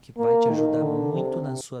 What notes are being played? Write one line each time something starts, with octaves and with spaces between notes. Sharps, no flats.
A#3
D#3
D3
C3